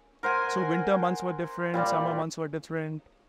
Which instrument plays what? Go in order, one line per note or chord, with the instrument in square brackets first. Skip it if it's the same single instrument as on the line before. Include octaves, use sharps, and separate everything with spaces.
[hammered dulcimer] A#4 C5 F#5 G#5
A#2 G3 D5